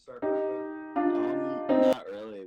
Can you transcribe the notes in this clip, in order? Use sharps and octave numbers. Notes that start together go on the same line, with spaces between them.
D#4 G4
D4 F4
C4 D#4